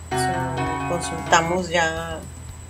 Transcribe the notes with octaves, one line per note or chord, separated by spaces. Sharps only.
C3 F#4
C3
C#3 F#4
C#3
C#3
E3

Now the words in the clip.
se lo consultamos ya